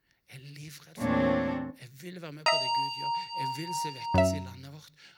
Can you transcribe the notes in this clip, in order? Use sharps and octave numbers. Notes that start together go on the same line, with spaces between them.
E2 A#2 A3 C4 D4 C#5
D#5 E5 A#5
F#2 E5